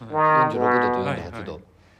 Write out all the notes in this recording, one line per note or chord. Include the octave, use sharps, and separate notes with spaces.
D#3
B2